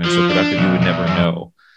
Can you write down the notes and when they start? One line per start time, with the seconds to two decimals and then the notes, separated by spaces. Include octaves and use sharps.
0.05 F3
0.29 D4
0.58 B1
0.82 E2
1.07 F#2